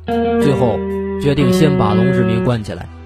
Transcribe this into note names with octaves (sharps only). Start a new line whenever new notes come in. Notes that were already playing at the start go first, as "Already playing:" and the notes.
A#3
A#3
G3
F#3
F#3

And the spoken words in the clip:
最后决定先把龙志民关起来，